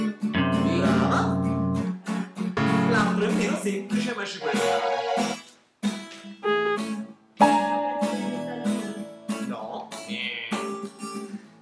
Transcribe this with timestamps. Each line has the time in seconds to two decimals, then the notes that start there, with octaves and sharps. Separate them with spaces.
0.35 F#2 C3
2.57 A2 C#3
4.39 A#4 C#5 F5 F#5 G#5 B5
6.44 G#4
7.41 D4 G#5 A#5